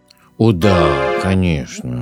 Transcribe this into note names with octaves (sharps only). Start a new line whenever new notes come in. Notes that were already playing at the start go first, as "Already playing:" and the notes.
F4 G#4 C5 D5